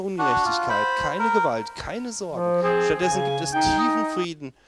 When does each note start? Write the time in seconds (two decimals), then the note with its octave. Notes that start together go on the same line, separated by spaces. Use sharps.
0.19 D4 F#4 F#5
0.45 F4
0.69 C5 B5
1.19 A#4
2.31 F3
2.63 C4 G#4
3.03 C#3 G#5
3.53 D#4 G5
3.78 D#5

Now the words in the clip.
Ungerechtigkeit, keine Gewalt, keine Sorgen. Stattdessen gibt es tiefen Frieden,